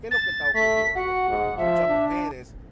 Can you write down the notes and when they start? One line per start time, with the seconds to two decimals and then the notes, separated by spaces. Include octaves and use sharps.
0.11 A6
0.55 A3 B6
0.96 F#4 F#5
1.29 G#2
1.58 F3 E5
1.88 D4